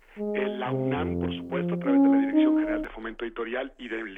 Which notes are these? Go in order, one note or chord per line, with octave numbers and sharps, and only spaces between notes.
G#3
C3
F2
F3
C#4
D#4